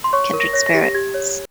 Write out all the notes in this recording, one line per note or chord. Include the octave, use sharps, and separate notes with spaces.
C6
C#5 C#6
A#4
A#6
C#5 A#6
A#6
G4
A#6
G4 G#6
C#5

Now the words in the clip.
kindred spirits